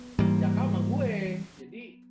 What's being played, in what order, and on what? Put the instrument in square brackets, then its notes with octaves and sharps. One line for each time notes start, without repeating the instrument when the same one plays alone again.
[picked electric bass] G#2 A#3 [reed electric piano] E3 G3